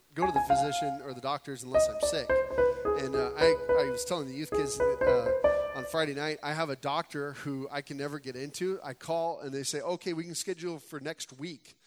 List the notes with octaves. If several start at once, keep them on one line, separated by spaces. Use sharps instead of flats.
G#5
G#5
F5
D#5
D5
C5
C5
B4
G#4
G#4
B4
B4
G#4
B4
C5
B4
C5
D5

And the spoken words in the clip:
go to the physician or the doctors unless I'm sick. And uh, I, I was telling the youth kids uh, on Friday night, I have a doctor who I can never get into. I call and they say, okay, we can schedule for next week.